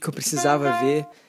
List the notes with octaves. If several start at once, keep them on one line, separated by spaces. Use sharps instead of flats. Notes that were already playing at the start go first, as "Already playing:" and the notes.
F4
F4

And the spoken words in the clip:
que eu precisava ver,